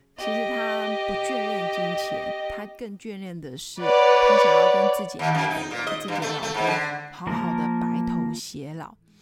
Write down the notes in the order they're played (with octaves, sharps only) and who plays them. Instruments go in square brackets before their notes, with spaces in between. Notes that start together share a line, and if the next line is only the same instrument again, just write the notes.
[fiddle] G4 D#5
[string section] B4 C#5 D5 F#5
[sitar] D#2
F#2
D#4
A#2
D#5
G2
A3
A3
G#2
D3
[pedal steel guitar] F3 A#3 A#4